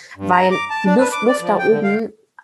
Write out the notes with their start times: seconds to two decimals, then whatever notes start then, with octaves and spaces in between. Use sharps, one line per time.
0.17 G2
0.32 A#5
0.51 D6
0.70 A5
0.86 D4
1.00 B4
1.12 D6
1.28 D5
1.40 F3
1.58 G5
1.70 D3
1.84 F5